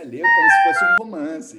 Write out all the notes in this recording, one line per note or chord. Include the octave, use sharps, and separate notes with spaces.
A#5
A5
G5
F5